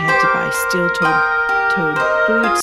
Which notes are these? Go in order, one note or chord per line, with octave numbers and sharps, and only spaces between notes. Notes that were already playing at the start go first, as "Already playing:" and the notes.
Already playing: G4
C5 G5 D6
A#4
C5
G5 C6 D#6
G4
C5 D#5
F4 G#4